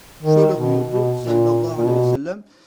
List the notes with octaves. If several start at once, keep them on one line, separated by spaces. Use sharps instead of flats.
D#3
B2
B2
A#2
A#2
B2